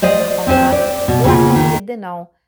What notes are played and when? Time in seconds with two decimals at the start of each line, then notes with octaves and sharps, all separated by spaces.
0.02 C5 D5 D#5 F5
0.47 C4 C#4 B4 C5
0.72 D5
1.08 B2
1.24 C#3 A#3 B3 F4
1.56 D#3